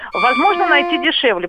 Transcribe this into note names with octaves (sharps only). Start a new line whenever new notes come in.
C#6 D6
F4